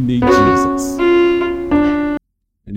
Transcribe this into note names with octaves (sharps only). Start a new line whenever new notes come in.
B3
C#4 F#4
F4
D4